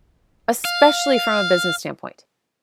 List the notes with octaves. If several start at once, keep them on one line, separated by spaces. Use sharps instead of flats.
F5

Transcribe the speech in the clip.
Especially from a business standpoint.